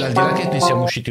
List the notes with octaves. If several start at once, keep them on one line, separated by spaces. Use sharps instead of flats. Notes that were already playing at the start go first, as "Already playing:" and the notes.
Already playing: F2
C3 F#3 F#4
C3
F3 F4